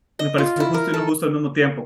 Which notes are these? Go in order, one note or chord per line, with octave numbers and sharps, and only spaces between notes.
D#5
F4
E4
A#4
A4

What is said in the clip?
me pareció justo y no justo al mismo tiempo.